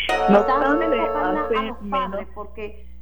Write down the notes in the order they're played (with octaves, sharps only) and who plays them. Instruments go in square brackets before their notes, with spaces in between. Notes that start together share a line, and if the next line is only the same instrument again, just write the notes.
[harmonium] A#3 A4 C#5 [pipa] A#4 D#5 F#5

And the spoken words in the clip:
No obstante, hace a los padres, porque